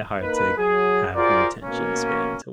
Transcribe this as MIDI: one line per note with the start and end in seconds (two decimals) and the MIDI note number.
0.21 0.55 58
0.21 0.55 63
0.21 0.55 70
0.21 0.55 71
0.58 1.06 54
0.58 1.06 68
1.15 1.48 65
1.15 1.48 66
1.15 1.48 68
1.15 1.48 70
1.15 1.48 72
1.15 1.48 74
1.64 2.38 47
1.64 2.38 58
1.64 2.38 61